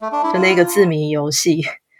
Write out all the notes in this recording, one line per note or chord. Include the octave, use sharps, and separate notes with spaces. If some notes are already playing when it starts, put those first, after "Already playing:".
A3
D4
E4
F4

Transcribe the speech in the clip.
就那个字谜游戏。